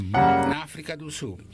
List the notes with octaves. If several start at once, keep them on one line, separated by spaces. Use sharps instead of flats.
F#2 C#3 G3 A#3 F#5